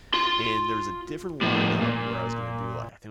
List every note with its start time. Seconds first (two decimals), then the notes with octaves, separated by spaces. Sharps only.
0.14 F4 C6
1.41 A2 F3
1.81 A#2